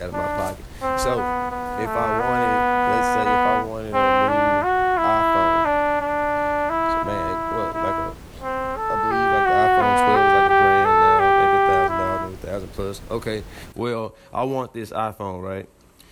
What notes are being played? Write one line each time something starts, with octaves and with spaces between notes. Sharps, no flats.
D4
C4
B3
B3
A3
B3
B3
C4
D4
F#4
E4
D4
D4
E4
E4
E4
C4
A4
G4
F#4
B3
G4
G4
A4
G4
E4